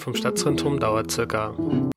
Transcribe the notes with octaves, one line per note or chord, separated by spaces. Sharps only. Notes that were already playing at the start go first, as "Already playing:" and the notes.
A3
G#3
F3
E2 E3
E3
D3
C3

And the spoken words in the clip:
vom Stadtzentrum, dauert circa